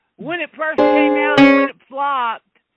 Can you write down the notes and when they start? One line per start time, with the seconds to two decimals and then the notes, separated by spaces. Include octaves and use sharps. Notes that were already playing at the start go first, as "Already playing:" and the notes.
0.78 D4 G#4 C5
1.38 C#4